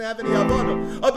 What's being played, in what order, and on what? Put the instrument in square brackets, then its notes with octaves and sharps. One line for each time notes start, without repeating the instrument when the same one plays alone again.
[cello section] E3 A3 C4 G4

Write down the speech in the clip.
have any Havana of